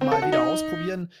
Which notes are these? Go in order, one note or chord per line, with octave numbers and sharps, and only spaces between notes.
C4
A4
F#4
D#4